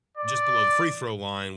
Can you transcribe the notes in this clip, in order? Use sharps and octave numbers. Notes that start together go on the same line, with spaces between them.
D5